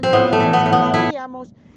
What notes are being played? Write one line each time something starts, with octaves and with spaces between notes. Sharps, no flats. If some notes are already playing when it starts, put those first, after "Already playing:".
C4
A2 B3
A3
E3
B3
A2
B3
A3 E4